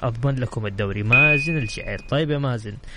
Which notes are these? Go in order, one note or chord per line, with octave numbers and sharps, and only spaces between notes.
D#7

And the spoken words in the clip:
أضمن لكم الدوري. مازن الشعير. طيب يا مازن